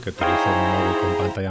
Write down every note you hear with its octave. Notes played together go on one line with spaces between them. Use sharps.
D#4 E4 G#4 C5 C#5 F5 G5 A#5